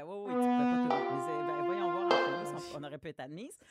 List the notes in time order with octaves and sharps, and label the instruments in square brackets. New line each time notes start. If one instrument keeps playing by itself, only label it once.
[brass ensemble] B3
[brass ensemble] F4 [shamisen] G4
[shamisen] C5